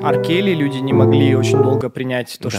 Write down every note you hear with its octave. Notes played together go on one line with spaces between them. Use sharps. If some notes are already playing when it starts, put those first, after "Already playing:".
Already playing: B2 G3
B4
A2 F3 A3 A4
G4
G#4
A4